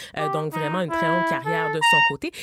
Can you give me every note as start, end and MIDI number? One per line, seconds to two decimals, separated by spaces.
0.19 0.40 67
0.53 0.79 63
0.90 1.39 64
1.46 1.73 69
1.82 2.07 82